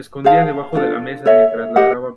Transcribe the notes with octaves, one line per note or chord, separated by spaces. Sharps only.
G#4 C5 F5 A5
D4 F4 A4
A4 C#5 E5
G4 C5 D#5 F#5